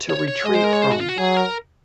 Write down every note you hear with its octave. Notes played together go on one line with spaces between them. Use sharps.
C#5
C#5
G#3 D#5
C5
A#4
C#5
C5
F#4
F4
F#4
F#3 G#4
A#4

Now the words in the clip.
to retreat from,